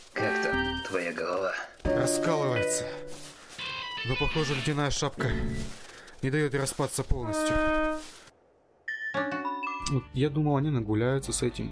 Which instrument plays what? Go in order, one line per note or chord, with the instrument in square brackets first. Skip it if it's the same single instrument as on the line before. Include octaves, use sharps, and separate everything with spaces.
[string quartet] A3 F#4 [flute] G4
[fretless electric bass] D#1 C4 [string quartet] A#5 G6
[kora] D3 F#3 [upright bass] F4 [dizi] D#5
[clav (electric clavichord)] B4
[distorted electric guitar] B4 C5
B5
A4
B4
A#2 D5
A3 D4
[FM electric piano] A#2 C#3 F#3 A3 B6
[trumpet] D#4
[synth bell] A6 A#6
[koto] C#4 D4
F#4
[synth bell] B5
D6 E7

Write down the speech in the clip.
Как там твоя голова? Раскалывается. Но, похоже, ледяная шапка не дает распаться полностью. Вот я думал, они нагуляются с этим.